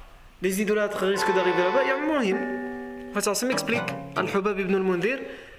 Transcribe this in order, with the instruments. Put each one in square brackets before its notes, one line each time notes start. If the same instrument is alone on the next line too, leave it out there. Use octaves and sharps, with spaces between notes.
[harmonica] F#4 A4 C5 [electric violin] B4 A5
[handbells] B3 G4 C#5 G#5 A6 A#6
[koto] D#3 G3 C#4 E4
C3 F3 G3 F4 B4 F#5
C#3
A2 A3 D#4 G4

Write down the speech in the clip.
Les idolâtres risquent d'arriver là-bas. Il y a un. Enfin, ça m'explique. Al-Hubab ibn al-Mundir,